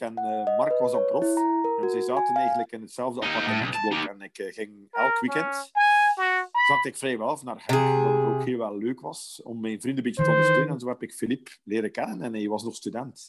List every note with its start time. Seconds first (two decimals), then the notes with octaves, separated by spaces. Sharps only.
0.17 F#5
0.47 D#5
0.71 B4
0.94 C#5
1.22 E4
1.37 A#5
1.64 A#4
1.83 F#4
2.17 G#5
2.36 F5
3.22 D#2 D#4
3.46 A2
3.61 B1
3.73 A5
3.91 D#4 G4
4.94 A#4
5.28 C#4
5.76 G#5
6.18 F#4
6.55 B5
7.69 C3 G#4
10.19 D#3 E3 C5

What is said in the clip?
En Mark was dan prof. En zij zaten eigenlijk in hetzelfde appartementsblok. En ik ging elk weekend zakte ik vrijwel naar Henk, omdat het er ook heel wel leuk was om mijn vrienden een beetje te ondersteunen. En zo heb ik Philippe leren kennen en hij was nog student.